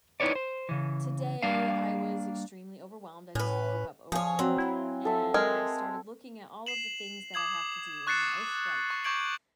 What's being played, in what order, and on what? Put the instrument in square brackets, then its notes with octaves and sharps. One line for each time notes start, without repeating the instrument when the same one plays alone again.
[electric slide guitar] D#4 E4 B4 C#5 D5
C5
C#3 E3
G3 A#3 D4 F5
[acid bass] A2 [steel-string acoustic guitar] C#4 B4
[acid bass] F3 [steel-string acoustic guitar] G#4 C#5 [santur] F5 G#5
[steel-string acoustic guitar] F#3 [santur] C4
[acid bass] E4
[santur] A4 E5
[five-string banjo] G#3 [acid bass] A#4
[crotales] C7 E7 F#7
D6 D#6 G#6 F#7
C#6 F#6 A6 C7 C#7 E7
C#6
C#6 D6 G6 G#6 D7 F#7